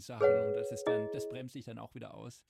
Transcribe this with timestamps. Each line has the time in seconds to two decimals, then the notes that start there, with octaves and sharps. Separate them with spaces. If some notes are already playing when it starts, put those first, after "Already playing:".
0.21 G#4 B4 C#5 F#5
0.87 E4 G#4 D#5